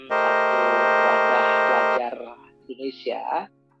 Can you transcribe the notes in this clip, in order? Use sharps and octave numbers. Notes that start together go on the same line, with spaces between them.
A3 G4 A#4 C5 D#5